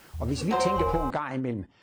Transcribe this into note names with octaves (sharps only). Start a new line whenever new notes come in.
D#2
F#3 C5
D#1 A#4 G#5 C6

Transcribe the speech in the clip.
Og hvis vi tænker på en gang imellem,